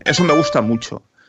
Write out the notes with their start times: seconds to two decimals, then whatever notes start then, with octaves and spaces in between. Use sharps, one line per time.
0.06 F#5
0.18 C5
0.29 D5